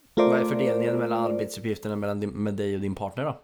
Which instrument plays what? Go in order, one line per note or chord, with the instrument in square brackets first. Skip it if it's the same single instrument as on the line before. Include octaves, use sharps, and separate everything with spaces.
[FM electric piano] A3 F4 A#4 C5 D5